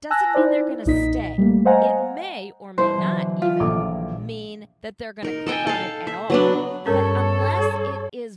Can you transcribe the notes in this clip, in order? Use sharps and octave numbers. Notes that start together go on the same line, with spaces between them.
G#5 A5 E6 F#6 A#6
D#4 E4 C5 D5
B1 A#2 D#4 D#5 B6
G3 A3 A#3
C5 D#5 F5 F#5 G#5 A#5
G2 B2 E4 C5
D3 E3 F#3
F4
A#1 A4 D6
D#4 A#4
A4 D#5 G5 G#5
A4 F5
E5
F#3 B3 D4
G2 C#4 A4 A#4 C#5